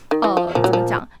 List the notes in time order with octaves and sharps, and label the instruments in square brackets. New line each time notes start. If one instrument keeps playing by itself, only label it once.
[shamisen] D#3
E3
F3
[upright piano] A#2 [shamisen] F3
[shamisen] F#3
F3